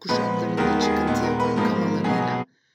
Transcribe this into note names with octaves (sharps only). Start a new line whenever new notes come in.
A#2 F3 G#3 B3 B4
D#2 D#3 G#3 B3 A#4
G#4
A#2 G#3 B3
A#4
B4
G#2 F3 A#3 A#4
B2 F#3 B3 G#4